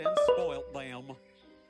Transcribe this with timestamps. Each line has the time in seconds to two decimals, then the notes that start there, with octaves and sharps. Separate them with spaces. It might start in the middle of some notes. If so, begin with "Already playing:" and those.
0.05 D#5
0.17 D5
0.28 B4